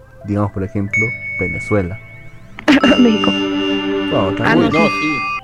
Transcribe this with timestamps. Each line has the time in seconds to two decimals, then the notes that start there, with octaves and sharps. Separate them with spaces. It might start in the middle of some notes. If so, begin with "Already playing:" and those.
0.94 C#7
2.81 G3 D4 E6 F7
4.72 D6 C7 D#7